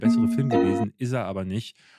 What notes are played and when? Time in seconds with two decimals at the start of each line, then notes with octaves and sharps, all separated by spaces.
0.05 A#3
0.51 C#4 F4 A#4 F5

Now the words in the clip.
bessere Film gewesen, ist er aber nicht.